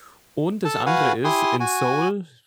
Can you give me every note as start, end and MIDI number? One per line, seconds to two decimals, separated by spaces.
0.65 0.83 69
0.65 0.83 81
0.86 1.12 66
0.86 1.12 71
0.86 1.12 77
0.86 1.12 78
0.86 1.12 80
1.24 1.55 64
1.24 1.55 67
1.24 1.55 80
1.24 1.55 84
1.24 1.55 87
1.60 2.08 66
1.60 2.08 80